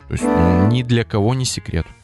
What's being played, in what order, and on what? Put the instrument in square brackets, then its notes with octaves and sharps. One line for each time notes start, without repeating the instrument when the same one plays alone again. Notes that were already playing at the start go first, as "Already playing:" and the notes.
[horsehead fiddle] A3 D4 [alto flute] B3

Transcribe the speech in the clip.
То есть, ну, ни для кого не секрет.